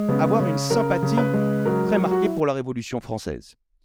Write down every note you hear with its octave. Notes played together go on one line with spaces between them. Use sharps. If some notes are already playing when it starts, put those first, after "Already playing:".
Already playing: G#3
C#3 B3
C#3 C#4
C#3 A#4
C#3
B4
G#3
F#3 A#4
F#3
F#4
E4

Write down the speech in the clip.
avoir une sympathie très marquée pour la Révolution française.